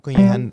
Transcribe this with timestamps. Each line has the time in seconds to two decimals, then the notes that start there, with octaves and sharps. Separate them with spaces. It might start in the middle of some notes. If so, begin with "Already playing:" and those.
0.17 G3